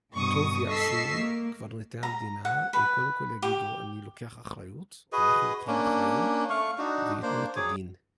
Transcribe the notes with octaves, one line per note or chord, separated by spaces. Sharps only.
G2 B2 C#6 D#6
A4 D#5 C#6 E6 B6 C7
A#3
A#5
F#5
B4
G4
F#4 G#4 B4 D#5
A#3 C#4 D4
A3 F5 C#6
D4 D#4 F#4
A#3 D4 C5
F#3 G#4 C#5 D6